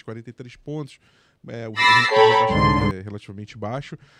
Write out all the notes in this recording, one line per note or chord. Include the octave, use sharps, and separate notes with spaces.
B5 D6 E6 A6 A#6 C7
A4 C#5 G5 A#5 B5
C2 G#2 D3 C6